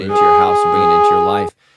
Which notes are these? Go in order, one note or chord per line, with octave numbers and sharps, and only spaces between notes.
G#4
G#4